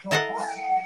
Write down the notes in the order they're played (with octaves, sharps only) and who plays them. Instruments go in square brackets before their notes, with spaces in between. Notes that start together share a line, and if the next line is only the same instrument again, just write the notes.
[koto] E4 A4 A#4 D#5 F5 F#5